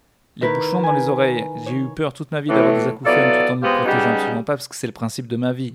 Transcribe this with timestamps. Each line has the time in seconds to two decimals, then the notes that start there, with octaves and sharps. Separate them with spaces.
0.41 D#3 E4 A#4 B4
0.83 G#5
1.66 C#5
2.49 A2 E3
3.05 F#3 B3 E4 F4 A4 D5
3.63 G#3 B3 C4 F4 G4
3.85 C#3 G3 G#3 B3 D#4 G4